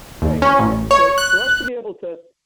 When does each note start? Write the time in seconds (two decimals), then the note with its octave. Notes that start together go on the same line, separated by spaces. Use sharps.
0.22 D#2
0.42 C#4
0.59 A1
0.91 C#5
1.18 F#6